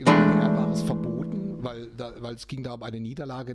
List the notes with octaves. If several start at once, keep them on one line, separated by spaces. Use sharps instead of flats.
E3 G#3 A3 D4